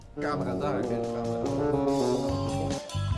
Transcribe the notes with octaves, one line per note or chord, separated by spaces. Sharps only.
D3
F#2
F#2
G2
G2
B2
A#2
C#3
D3
C#3
C#3
B2
C#3